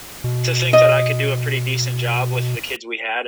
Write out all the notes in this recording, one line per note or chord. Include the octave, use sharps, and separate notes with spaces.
B2
D#5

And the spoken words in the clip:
to think that I could do a pretty decent job with the kids we had.